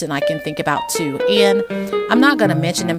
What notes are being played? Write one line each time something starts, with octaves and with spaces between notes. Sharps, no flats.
D5
A#5
A4
B4
A#4
G3
G#4
D#4
C#3
A2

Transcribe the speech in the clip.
and I can think about two, and I'm not going to mention them